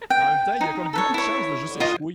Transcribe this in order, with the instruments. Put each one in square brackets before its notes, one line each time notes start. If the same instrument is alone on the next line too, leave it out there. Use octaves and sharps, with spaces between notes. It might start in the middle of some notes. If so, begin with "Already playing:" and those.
[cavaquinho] G5
D#4
A4 B4 C#5
E4 C#5
F4 D#5 D#6